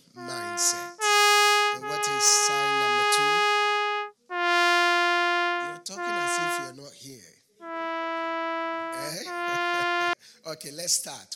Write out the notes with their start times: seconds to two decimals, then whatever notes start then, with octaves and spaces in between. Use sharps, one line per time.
0.18 F4
1.01 G#4
1.84 G#4
4.32 F4
5.97 F4
7.62 E4
9.27 F4